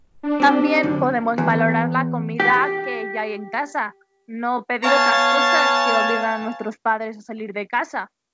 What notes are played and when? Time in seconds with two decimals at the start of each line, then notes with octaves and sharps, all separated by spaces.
0.23 D4
0.40 C4 G4
0.83 F#2 D3
1.38 E2
2.40 G4
4.84 B3 C#5 F5 G#5 A5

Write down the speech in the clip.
También podemos valorar la comida que ya hay en casa, no pedir otras cosas que obligan a nuestros padres a salir de casa